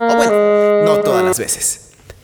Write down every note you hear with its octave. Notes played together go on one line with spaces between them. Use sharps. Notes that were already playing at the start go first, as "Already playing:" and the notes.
Already playing: A#3
G#3
G#3
F#3